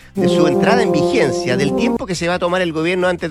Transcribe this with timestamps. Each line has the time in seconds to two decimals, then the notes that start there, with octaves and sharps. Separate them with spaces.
0.16 G3
0.21 F3
0.52 G3
0.84 F3
1.16 F3
1.47 G3
1.68 C4
1.78 A#3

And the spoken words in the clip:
de su entrada en vigencia, del tiempo que se va a tomar el gobierno antes